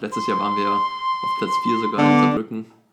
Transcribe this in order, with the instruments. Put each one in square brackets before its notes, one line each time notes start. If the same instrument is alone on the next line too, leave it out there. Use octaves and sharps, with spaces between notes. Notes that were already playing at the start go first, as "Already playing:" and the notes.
[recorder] C6
[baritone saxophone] D3 [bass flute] B3 [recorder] D6